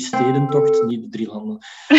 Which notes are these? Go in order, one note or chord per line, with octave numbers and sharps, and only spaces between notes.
C4
A4